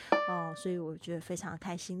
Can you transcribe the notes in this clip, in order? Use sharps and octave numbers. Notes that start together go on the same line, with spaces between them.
D5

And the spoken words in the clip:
哦，所以我觉得非常开心。